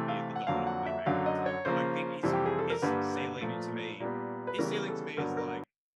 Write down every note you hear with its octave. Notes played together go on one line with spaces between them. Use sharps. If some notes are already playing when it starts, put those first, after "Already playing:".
Already playing: C3 E3 A3 C4
F5
F#5
F2 D3 F#3 A#3 F5
F#5
E5
F#2 D3 F#3 F5
D#5
C#5
C#3 F3 A#3 C5
F2 C3 E3 G3
G4
G#4
A4
A#4
G2 D3 G3 A#3 B4
A#2 F3 A3
A#2 G3 B3
B4
C#3 E3 G3 B3 A#4
A4
G2 D3 F#3 B3 A#4
A#4